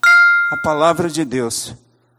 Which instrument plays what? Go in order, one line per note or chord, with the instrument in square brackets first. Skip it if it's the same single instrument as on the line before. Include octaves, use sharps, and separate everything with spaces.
[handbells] F6 C7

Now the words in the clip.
a palavra de Deus